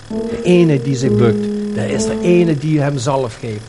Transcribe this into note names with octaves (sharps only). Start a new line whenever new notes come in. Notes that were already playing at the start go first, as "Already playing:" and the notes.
A3
A#3
G#3
A3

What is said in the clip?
De ene die zich bukt. Dat is de ene die hem zalf geeft.